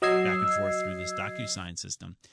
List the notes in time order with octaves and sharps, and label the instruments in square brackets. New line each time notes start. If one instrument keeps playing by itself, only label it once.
[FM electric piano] F#3 D#5 E6 G#6 C7